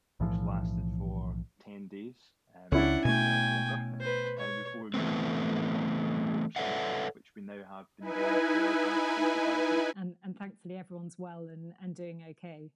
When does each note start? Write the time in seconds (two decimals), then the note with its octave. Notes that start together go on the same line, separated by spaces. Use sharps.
0.20 B1 A2 E3 F3
2.72 C#2 C#4 D4 E4 F#5
3.05 B2 A3 G5 G#5
4.00 B4 C5
4.38 C#5
4.94 E3 A3 B3 C4
6.56 A4 B4 C#5 D5 E5 F#5
8.00 D#4 E4 B4 G#5